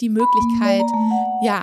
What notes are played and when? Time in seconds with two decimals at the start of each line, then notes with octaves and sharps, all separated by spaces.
0.20 B5
0.40 A#3
0.65 D5
0.80 A#5
0.94 A3
1.11 F#5